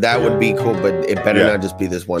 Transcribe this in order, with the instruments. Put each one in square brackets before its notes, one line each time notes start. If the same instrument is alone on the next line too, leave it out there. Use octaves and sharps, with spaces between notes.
[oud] C#3 G3
C3
F#3 G3
F#3 D5 D#5
F#2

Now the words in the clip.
That Yeah. would be cool, but it better Yeah. not just be this one.